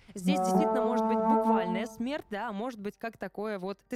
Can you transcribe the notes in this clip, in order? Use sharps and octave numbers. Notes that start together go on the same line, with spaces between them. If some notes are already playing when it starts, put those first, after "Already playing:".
F#3
A3
A3